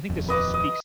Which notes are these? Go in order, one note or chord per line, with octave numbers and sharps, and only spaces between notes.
D#1 F2
B4 D#5 D6
D#5